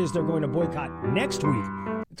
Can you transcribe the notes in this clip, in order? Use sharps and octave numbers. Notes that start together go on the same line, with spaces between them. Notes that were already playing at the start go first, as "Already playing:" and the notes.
Already playing: G2 C6
D#3 G3
E2
B2 G3
G2 C6
A3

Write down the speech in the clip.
is they're going to boycott next week. It's